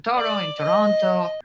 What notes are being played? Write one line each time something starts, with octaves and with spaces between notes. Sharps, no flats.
D5
D#5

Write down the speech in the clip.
toro in toronto